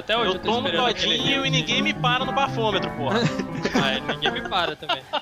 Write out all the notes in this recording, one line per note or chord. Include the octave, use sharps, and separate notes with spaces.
F3 A#3 C#4
A2
F3 G#3
F#3
A3 C4 F4 A#4
D#3
G#3 C#4 F#4
D#3
G3 B3 E4 G4
C3
E3 A3 D4 F#4
B2
G3 C4
E3
G#3 B3 D#4 G4
D3
F3 A#3